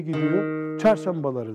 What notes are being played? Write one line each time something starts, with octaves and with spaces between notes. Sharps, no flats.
D#3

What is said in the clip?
gidiyor, çarşambaları